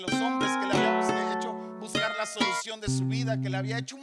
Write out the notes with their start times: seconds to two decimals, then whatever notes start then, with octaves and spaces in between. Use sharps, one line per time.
0.08 C4 G5
0.41 A#4 G#5
0.73 F#3 A3 B4
1.09 A4
1.95 D#5 F5
2.40 A#4 F5 B5 C#6
2.87 C3